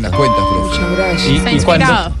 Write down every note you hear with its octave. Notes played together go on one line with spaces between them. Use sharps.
A2 D4 C6
F#2 A#4